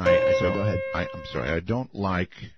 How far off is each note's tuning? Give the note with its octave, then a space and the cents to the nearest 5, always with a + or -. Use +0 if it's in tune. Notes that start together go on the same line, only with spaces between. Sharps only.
C5 +30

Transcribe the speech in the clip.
I, I don't. go ahead. I, I'm sorry. I don't like